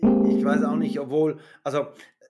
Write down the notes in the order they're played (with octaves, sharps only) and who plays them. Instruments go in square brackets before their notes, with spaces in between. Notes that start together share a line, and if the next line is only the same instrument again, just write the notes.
[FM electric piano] G#3 A#3 C4 G4